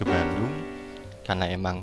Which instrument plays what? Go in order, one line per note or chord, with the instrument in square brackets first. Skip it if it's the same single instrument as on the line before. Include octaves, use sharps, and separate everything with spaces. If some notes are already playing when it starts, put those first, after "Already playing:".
[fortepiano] B3 C#4 D4 G4 A#4 F#5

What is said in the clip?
ke Bandung karena emang